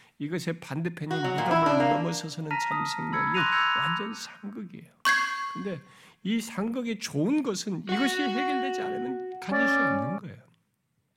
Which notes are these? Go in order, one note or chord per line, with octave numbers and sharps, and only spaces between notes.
F#4
F#3
A#2
E4
D4
A#3
A5 A#5 F6 A#6 B6 D#7
D#6
B5 E6 G#6 C#7
C6 D6 F#6 A#6 D#7 F7
B5 E6 G6 G#6 C#7 F7
C#6 G6 G#6 C7
F#4 F#5
C#4 D5